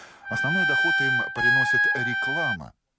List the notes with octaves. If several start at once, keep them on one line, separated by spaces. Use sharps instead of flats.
G5
G#5
G#5
G5